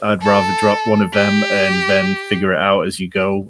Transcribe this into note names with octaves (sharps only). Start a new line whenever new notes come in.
A4
G4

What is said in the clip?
I'd rather drop one of them and then figure it out as you go.